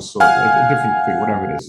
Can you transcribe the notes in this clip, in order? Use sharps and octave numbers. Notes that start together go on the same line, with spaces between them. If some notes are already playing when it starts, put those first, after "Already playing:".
F5 F#5 G#5 F6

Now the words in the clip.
sort, a, a, different thing, whatever it is.